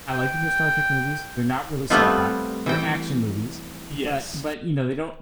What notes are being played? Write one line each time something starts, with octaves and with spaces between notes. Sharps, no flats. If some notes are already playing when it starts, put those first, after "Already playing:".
G5
G3 A3 B3 C4 F4
E3 G5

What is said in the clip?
I like the new Star Trek movies. They're not really sci-fi. They're action movies. yes. But, but you know they don't.